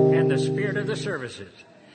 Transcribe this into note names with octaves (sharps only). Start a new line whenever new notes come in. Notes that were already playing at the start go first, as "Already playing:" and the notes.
Already playing: C3 D#3